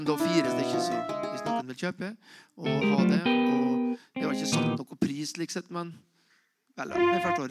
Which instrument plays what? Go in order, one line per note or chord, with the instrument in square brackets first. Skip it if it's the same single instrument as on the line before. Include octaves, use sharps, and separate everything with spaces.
[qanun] D4
E4
B2
F3
E5
G#3
G#4
A#3
[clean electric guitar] D2 A4 E5
G#3 G4 A#4
F#3 G3 A3 F4 C5
B3 G4 A#4 B4 G5
G#3 C4
A#2 D#3 E3 B3 D#4 G4
[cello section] F4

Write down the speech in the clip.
en fire stykker, så hvis noen vil kjøpe og ha det og Det var ikke satt noe pris, liksom, men vel, vi forstår